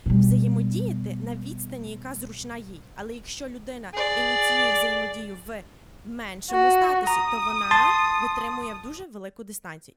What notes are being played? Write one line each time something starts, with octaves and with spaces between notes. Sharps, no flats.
B2 G3
G#4 D5
F#4
A#5 D#6
A5 C6 A6